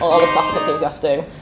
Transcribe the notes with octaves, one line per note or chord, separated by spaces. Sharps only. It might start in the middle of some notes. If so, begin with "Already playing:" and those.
D#4 C5 D6
G#4 D5